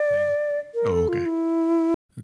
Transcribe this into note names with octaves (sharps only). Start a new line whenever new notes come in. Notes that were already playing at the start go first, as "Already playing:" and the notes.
Already playing: D5
A#4
A4
F4
E4